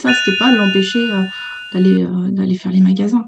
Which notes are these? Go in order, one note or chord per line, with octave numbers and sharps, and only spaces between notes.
F#6 A6 D#7 F7